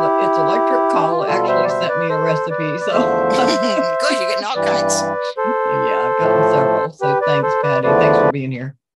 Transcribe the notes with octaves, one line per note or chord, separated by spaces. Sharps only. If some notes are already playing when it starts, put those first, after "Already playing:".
Already playing: E4 G4
D4
E4
F4
G4
B2 G3 F4 A4
C5 E5
D5
C5 E5
B4 D5
A4 C5
B4 D5
D5
E2 D3 F3 A3 C5 E5
G2 E3 G3 B4 D5
A4 C5
A2 F3 A3
G4 B4
B4 D5
A4 C5
B4 D5
E2 D3 F3 A3 B4 D5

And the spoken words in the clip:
It's Electric call, actually sent me a recipe. So, Good. You're getting all kinds. so yeah, I've gotten several. So thanks, Patty. Thanks for being here.